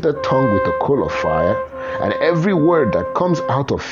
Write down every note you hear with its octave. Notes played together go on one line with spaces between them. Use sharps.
C5
C5
C5
C5
C5